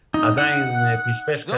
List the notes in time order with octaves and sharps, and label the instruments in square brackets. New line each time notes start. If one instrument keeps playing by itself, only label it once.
[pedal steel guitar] D#4
F#5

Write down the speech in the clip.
עדיין אה, פשפש לא, קטן.